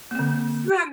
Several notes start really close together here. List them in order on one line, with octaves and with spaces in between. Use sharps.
A#3 C4 D3